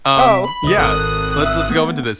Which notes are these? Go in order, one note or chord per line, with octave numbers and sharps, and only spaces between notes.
E5
B5
C#2 D#6
G#1 A4 A#4 D#6 F#6
E5 E6
A3 B3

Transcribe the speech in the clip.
Um, Oh. Yeah. Let's let's go into this.